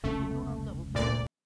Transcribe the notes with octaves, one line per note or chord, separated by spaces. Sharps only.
F1 C#2 A3 C#4
D2 A#2 D5